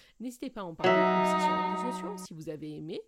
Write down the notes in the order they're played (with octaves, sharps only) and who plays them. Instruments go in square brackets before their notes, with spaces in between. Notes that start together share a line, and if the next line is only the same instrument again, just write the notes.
[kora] F#3 E5 [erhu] D#4